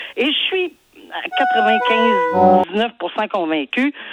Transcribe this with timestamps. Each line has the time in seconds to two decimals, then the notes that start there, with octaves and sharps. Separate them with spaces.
1.32 F#5
1.80 B4
2.32 G2 F#3